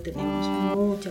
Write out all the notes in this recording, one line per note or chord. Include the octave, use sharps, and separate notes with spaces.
G3 D4